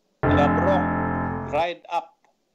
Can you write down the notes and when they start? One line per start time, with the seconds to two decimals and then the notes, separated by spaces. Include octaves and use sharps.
0.23 F1 F2 D3